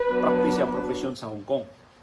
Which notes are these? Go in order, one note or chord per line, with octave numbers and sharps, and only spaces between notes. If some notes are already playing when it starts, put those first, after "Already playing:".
Already playing: B4
F#3 B3 D4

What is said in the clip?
practice ang profesyon sa Hong Kong.